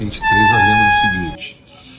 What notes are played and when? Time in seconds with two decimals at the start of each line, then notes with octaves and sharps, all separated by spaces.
0.23 A5
0.53 G#5